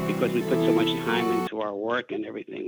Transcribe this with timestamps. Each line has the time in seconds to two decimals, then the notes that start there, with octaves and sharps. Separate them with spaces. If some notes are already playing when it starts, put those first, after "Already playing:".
Already playing: C3 E3 G3 C4 F#4
0.41 C3 E3 B3 E4 A4
1.02 F#3 B3 F#4 A4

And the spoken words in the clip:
because we put so much time into our work and everything.